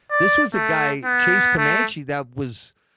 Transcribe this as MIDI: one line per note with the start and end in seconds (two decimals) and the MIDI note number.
0.11 0.43 74
0.54 0.90 57
1.05 1.53 59
1.57 1.85 57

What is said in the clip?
this was a guy, Chase Comanche, that was